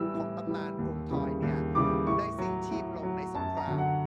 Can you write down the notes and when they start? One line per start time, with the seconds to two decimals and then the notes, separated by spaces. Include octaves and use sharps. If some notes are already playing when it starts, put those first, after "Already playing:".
Already playing: A2 E3 G3 E6
0.15 A2
0.47 E3 G3
0.79 D#2
1.11 C#3 E3 G3
1.42 D#2
1.75 C#3 E3 G3 D6
2.07 A2 C#6
2.38 F#3
2.71 A2
3.03 F#3
3.35 F#2 A5
3.57 A#5
3.68 D3 F#3
3.78 F#5